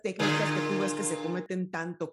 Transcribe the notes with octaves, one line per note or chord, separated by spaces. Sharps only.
A#2 D3 G#4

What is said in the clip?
técnicas que tú ves que se cometen tanto.